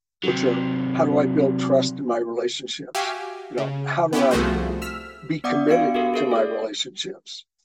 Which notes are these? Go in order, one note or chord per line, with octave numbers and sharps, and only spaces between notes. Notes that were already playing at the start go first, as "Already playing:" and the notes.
C3 F#3
F#4 G4 E5 F5 G#5
C#3
B3 C#4 E4 G4
C2 F3 A3 F#4 G#4 C5
E6 F6 B6
B3 D5 F#5 D6 D#6
B3 D4 F#4 F5 C#7 D7
F#4 G4 A4 A#4
G#4 A#4 E5
A4 D5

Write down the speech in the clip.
which are how do I build trust in my relationships? You know, how do I be committed to my relationships?